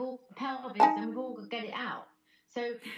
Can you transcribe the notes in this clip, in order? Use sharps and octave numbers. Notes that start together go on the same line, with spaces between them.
D#4 G#5 A5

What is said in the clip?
all pelvis and we've all got to get it out. So